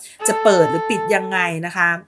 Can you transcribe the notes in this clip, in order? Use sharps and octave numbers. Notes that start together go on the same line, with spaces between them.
A4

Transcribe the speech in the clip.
จะเปิดหรือปิดยังไงนะคะ